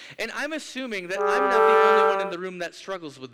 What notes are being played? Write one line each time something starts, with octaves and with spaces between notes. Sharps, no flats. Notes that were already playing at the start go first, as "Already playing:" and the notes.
G3 G#4
A4